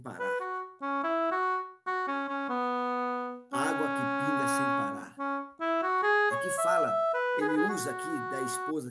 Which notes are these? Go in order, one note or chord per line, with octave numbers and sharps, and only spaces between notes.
B4
F#4
C#4
E4
F#4
F#4
C#4
C#4
B3
C#4
C#4
E4
F#4
G#4
C#5
E5
E5
B4
G#4
B4
G#4
F#4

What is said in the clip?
parar. Água que pinga sem parar. Aqui fala, ele usa aqui da esposa